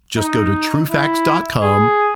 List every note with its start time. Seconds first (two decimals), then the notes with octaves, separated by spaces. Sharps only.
0.17 D#4
0.89 E4
1.61 G#4